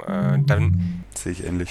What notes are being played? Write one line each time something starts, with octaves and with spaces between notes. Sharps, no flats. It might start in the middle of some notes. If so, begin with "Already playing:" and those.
G3
C#3
D3
F#2
F3